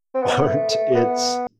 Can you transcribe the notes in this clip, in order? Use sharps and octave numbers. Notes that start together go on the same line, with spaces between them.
C4
B3
A3
A3
B3